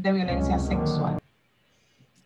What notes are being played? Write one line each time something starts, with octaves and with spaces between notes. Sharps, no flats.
F1 C#2 C#4
D#2 A#2 D3 D#3 F3 F#3